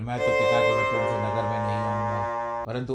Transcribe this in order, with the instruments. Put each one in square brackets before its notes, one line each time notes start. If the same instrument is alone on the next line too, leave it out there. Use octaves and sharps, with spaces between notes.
[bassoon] D3 [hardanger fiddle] C5
[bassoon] D3
C3
A#2